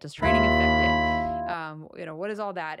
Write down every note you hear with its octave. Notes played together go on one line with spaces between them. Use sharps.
D#2 E4 F4 D#5 B5